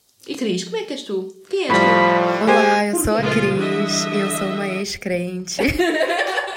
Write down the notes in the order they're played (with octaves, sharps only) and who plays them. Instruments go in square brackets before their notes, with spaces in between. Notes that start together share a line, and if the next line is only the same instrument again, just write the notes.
[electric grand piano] A2 G3 [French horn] F3 [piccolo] B5
[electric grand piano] G#3 G4 C5 [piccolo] G#5
[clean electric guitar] C#2 A#2 [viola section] F3 G#3 F4
[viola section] D3 D#5 E5 [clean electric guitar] E3 G3 D4